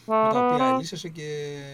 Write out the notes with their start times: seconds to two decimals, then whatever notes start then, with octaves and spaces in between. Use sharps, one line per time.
0.10 A3
0.34 B3
0.59 C4